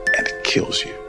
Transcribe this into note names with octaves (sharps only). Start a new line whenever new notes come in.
A6